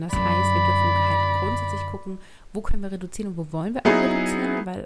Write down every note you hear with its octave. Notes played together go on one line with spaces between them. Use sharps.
F#2 D3 D5 B5
F#3 B3 D#4 E4 G#4